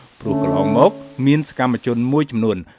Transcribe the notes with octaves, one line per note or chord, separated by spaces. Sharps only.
D3 A3 C#4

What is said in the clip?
ព្រោះកន្លងមកមានសកម្មជនមួយចំនួន